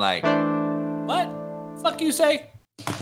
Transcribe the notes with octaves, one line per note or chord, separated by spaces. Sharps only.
E3 A3 D4 C5 D5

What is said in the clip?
like, what? Fuck you say?